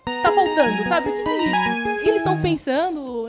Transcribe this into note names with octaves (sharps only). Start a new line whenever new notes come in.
B3 A#5
G#4
D#4 A#5
G#5
F#3
A#5
B3
G#4
D#4 B5
A#5
F#3
G#5
A#3
G#4
E4
D#3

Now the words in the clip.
tá faltando, sabe? O que, que eles estão pensando?